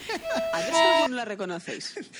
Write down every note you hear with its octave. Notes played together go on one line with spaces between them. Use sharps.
E5
E4 A#5